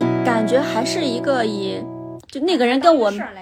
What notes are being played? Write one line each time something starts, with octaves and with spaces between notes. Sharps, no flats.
B2 F#3 C#4 E4